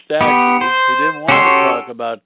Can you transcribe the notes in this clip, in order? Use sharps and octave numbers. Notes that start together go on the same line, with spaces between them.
B3 G4
C5
C#4 F#4 G4 A4 C6